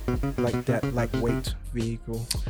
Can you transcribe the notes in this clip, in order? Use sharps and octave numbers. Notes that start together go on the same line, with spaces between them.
B2
C#3
B2
B2
C3
C#3
A#2
C3
C3